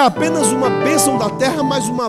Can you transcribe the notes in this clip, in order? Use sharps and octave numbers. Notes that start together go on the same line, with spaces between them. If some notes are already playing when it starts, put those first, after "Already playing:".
B2 G3 D4 B4
A4
B2 G3 D4 G4
D5
G5
E2 D3 A3 D4 B5
E2 D3 A3 D4 A5